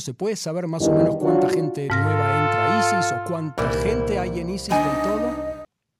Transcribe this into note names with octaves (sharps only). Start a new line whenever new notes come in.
E2 G2 D#3 E3 E4 D#5
F#3 D4 F4 F#4
G#2 F4 A4 F6 A#6
C2 A#2 D#3 E3 G3 E4
B3 D4 D#4 D#5 G#5 B5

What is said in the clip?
¿Se puede saber más o menos cuánta gente nueva entra a ISIS o cuánta gente hay en ISIS del todo?